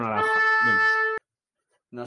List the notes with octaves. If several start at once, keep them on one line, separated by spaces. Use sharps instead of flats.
A4